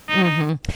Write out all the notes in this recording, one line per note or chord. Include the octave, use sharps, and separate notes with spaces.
D#4
D#4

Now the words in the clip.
Hmm